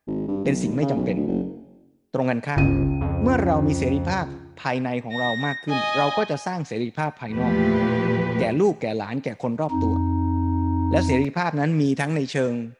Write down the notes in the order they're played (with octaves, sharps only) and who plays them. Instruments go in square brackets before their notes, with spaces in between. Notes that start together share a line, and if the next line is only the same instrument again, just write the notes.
[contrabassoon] G#1
G2
B1
D#2
C#3
B1
D2
F#1
[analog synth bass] G1 [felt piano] C#2 D#7
[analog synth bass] F2
[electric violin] A#6
D#5 G#5
[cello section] E2 A#2 F3 A3 G4 B4
[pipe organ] F2 D#4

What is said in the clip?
เป็นสิ่งไม่จำเป็นตรงกันข้ามเมื่อเรามีเสรีภาพภายในของเรามากขึ้น เราก็จะสร้างเสรีภาพภายนอกแก่ลูกแก่หลานแก่คนรอบตัวและเสรีภาพนั้นมีทั้งในเชิง